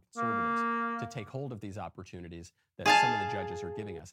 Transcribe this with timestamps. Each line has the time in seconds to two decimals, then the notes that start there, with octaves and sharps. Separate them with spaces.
0.17 A#3
2.86 G#4 F5 A5